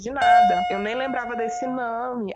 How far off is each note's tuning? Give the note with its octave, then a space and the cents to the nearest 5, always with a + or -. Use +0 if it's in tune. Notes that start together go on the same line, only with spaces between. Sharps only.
F5 +45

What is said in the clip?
de nada. Eu nem lembrava desse nome.